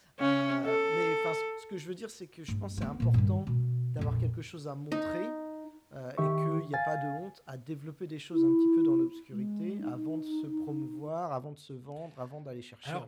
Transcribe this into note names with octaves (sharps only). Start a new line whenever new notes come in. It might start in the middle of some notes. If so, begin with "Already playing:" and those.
C#4
A4
G2
A#3 B3
A#2 A#3
G2 D#3
B2
A#1 F2
D#4
D#3 G4 E5 C#6
F5 G#5 A6
E4
G#3
D#4